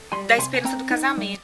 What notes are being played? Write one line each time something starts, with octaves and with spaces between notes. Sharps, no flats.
G3 G#5 C6
C3 G#5 C6
G#5
C4 G5 A#5
D#4
G3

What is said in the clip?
dá esperança do casamento.